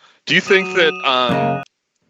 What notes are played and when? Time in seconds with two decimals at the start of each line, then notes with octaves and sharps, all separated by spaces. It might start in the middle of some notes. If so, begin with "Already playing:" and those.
0.47 F#3 D#6 D#7 E7
1.29 F#2 C#3 A#3 D#5 F#6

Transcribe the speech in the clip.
do you think that um,